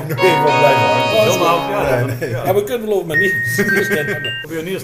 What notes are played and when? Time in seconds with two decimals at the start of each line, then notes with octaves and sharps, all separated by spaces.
0.18 C#2 B3 A#4 C#5
0.47 C#5 D#5
1.29 C#2
3.14 A#6
3.69 G6
4.25 F7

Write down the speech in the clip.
ook nog even op blijven hangen. Oh, heel nou, ja, Nee, dat- nee. ja. Ja, we kunnen wel over mijn hebben. Op je.